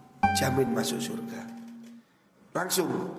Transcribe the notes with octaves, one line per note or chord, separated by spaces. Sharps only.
F#2 G3 G#3 G5
A#3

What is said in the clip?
jamin masuk surga. Langsung